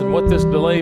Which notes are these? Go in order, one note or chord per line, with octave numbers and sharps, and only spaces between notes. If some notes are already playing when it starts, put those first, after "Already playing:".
Already playing: G3
E3
E3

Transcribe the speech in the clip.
and what this delay